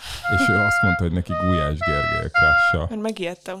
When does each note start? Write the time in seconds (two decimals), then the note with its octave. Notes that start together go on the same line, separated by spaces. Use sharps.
0.25 F5
1.30 D#5
1.82 E5
2.35 F5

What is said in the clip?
És ő azt mondta, hogy neki Gulyás Gergely krássa. Mert megijedtem,